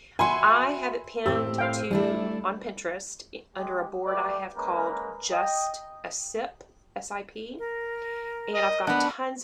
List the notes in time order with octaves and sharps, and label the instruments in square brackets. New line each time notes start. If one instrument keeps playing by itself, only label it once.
[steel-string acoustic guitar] F#4 E5 [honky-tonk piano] G#5 B5 C6
[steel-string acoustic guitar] A2 C4 [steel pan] G4 [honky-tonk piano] E6
[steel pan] C5 F5 G5
[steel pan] G3 [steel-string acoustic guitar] A3 D4 E4
[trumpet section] G#3 G4
A3 G4 B4 D5
G#3 A#3 C#4 A#4 B4
D#5 G5
[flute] A#4
[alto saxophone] D#5
[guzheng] B3 D4 [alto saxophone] F#5